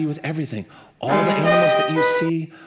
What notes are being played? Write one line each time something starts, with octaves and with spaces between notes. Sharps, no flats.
G3 G#3
G4 D#5
B4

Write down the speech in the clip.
you with everything. All the animals that you see